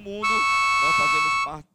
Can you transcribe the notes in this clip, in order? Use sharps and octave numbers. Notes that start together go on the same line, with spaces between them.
C#6 E6